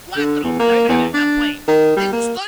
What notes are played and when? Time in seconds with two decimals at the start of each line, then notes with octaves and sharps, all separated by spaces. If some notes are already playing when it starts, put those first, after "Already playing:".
0.17 D3
0.43 E2
0.59 A#3
0.89 E2
1.14 D4
1.68 D#3
1.97 G3
2.13 A#3